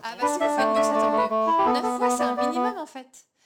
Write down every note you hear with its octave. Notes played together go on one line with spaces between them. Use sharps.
D4 B4
D4 E5
A3 G5
D4 E5
A3 D5
A3
B4
A3
E4
G4
B3 A4
B3 A4
B3 B4
B3 D5
B3 D5
B3